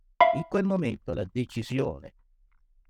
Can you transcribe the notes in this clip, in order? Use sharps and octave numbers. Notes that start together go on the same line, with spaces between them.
E5 F5 B5